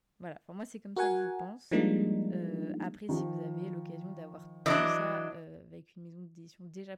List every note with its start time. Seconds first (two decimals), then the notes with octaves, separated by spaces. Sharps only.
0.96 F#4 A#4 F#5 G#5
1.71 F3 G3 G#3 A#3 D4 D#4
3.09 D#3 F3
4.66 E3 F#3 D4 D#5 D6